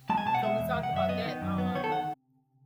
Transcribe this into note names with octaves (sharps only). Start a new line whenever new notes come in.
G#3 A5
G#5
B2 A5
F#5
G#3 E5
E2
D#3
F#5
F#2 E5
B3 D#5
D#3
F#2
B3
D#3 C#5
A4
F#5